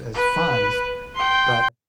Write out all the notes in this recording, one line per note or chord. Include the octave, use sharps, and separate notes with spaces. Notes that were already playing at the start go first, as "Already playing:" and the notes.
B4
G5 C6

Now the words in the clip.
as funds, but